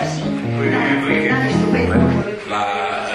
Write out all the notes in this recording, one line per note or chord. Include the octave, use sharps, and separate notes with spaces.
D#3
G#3 C#4
A#2
F#3 C4 D#4
C#3
G#3 D#4 A#4
C3
F3 G#3 D#4
F2
C3 F3 G#3